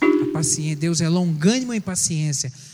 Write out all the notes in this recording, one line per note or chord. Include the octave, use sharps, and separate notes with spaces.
D4 D#4 F4 G4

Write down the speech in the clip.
a paciência, Deus é longânimo em paciência,